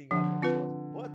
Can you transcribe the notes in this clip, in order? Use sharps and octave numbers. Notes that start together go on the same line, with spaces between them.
D3 F3
C4 F4 B4